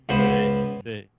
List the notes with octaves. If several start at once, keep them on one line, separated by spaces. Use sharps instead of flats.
C#2 B3 C5